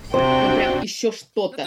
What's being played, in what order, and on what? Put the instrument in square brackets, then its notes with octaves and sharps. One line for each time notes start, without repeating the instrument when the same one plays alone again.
[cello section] C3 [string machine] C4 D4 F#4 [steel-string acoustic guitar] C5 [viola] G5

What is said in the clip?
Все, ну, прям еще Ну, что-то.